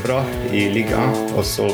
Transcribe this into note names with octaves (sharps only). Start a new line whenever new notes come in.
B2
A2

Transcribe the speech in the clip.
bra i ligaen. Og så